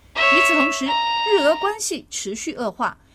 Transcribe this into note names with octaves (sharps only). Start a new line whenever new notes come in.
C#5 E5
A#5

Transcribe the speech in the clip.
与此同时，日俄关系持续恶化。